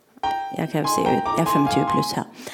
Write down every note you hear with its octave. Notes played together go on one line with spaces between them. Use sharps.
G5 A#5
G#5 C6
G5 A#5
A#5 D6
G#5 C6
F5 G#5
G#5 C6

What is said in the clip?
Jeg kan jo si Jeg er 25 pluss her.